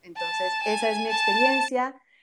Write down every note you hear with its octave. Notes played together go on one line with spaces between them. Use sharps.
A5
G#5
A5